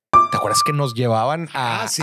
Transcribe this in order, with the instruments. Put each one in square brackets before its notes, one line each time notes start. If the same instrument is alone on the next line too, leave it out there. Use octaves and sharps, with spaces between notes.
[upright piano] D6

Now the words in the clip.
¿Te acuerdas que nos llevaban a, Ah, sí.